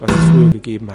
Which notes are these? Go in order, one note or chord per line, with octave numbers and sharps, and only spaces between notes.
E3